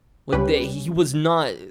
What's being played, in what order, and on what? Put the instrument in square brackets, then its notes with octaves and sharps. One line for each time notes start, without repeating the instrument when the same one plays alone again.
[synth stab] C#2 C#3 G3 C#4 G4 B4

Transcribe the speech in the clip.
Like the, he was not.